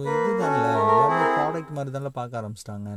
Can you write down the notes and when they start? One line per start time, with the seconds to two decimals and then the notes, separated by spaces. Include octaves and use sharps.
0.05 A#3 B4
0.40 C#4 F#4 A4
0.73 A3 A#4
0.88 A#4
0.97 A4
1.08 C4 E4 G#4
1.20 A#4